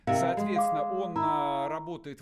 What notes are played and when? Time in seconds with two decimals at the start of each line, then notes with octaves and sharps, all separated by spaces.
0.07 C3 D#3 E5 F5
0.37 G#3
0.56 F5 D6
1.16 E4 A#5